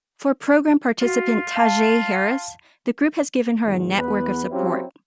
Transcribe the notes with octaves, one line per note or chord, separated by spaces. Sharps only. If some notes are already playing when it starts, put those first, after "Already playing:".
F4 F#4
F5 A5
G#1 E2
E2 B3 B4
F#3 C4 C#4 E4 F4 G4